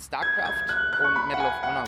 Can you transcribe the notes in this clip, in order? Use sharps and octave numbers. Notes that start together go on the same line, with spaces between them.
G#6
G#6
F#6
F#6
C#6
B5
F#5
G#5
F#5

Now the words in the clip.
StarCraft und Medal of Honor